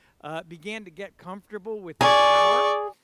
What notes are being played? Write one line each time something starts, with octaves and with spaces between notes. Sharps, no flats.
G#4 D5 C#6